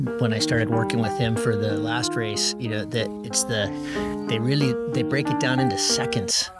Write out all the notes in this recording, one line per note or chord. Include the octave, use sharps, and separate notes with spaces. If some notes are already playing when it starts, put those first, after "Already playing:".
A#3
D#3
G3
G4
A#3
D#3
F4
G#3
D#4
G#3
C4
D3
G#3
G#3
A#3
D#3
D4
G4
A#3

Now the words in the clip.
when I started working with him for the last race, you know that it's the they really they break it down into seconds.